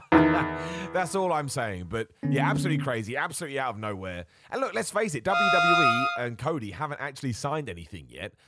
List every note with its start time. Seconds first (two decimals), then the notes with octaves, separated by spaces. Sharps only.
0.12 E2 D#3
2.23 D3 B3 C#4
5.31 F5 D#6